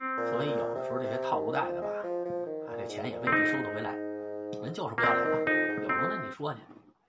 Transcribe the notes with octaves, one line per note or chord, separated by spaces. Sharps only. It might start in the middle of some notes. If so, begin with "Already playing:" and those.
Already playing: C4
A#2
A#2
C3
C3
D#3
F3
G#3
F3
F3
D#3
A#2
G#2
A#2
C4
G#2 D#4
F2
G#2
A#3
A#2 C4
D#3
F2 D#4
G#2
F2 C4